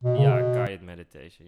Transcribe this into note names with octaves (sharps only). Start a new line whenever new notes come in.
B2
C#3
B2